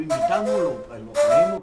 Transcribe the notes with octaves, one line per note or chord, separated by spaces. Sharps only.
E5
F5
E5
C5
D5
E5